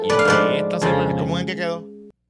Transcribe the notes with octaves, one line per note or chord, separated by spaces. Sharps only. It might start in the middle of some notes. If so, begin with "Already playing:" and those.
Already playing: F3 A4
B4 D5
F5
G#2 F3 B4 D5
F2 C#3 F3